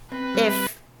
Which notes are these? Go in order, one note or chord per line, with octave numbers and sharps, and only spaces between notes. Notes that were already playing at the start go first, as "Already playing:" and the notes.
C4 B4
G3